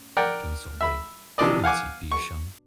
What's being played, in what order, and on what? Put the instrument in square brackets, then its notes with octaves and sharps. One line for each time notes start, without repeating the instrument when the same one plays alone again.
[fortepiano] A#4 D5 F#5 G5
E5 B5
C3 E3 F3 D4 D5 D#5
F5 F#5 G#5 D6
C#6